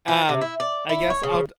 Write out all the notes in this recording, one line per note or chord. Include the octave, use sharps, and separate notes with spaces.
F3
C3
E4
D5
E4
C#5
C#3